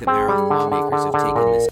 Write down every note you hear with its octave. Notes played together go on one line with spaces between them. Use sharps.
C4 G#4
G3
D3
D3
D3
D3
A#2 A#4